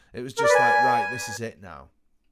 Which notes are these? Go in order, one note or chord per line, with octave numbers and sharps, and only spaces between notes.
A#4
D5
B4
G#5